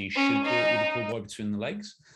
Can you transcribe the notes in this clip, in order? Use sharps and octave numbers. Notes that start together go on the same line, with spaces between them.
C#4
D#4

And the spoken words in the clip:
you should do it with a pull buoy between the legs.